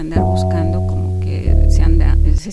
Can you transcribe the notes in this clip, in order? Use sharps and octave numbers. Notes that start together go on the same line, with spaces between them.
F#2
D1